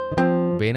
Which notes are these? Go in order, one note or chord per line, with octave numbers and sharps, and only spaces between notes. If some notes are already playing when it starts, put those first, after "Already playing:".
Already playing: C5
D#3
F3 C4